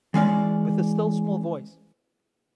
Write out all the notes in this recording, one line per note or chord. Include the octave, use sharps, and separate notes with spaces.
E3 G#3 C#4 D5